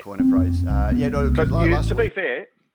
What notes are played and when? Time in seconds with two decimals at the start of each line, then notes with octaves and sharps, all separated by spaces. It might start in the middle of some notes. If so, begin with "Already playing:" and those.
0.19 C4
0.37 F2
0.70 C2
0.92 B3
1.16 C#2
1.42 A1